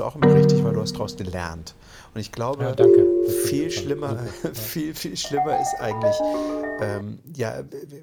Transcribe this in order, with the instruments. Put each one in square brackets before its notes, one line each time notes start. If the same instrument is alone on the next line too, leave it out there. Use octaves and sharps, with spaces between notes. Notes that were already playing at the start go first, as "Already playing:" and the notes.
[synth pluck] D3 F#3 B3 A#4
[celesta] F4 G4 A4 C#5
[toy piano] E5
F#5
G5
E5
A4
B5
D#5
D4
G4
A4
E5
F#4